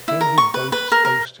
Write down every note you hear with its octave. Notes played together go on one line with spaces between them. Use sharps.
E4
A#4
C#6
B4
B4
A#4
A#4